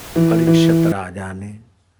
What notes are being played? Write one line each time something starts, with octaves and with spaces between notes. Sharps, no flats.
E3
E3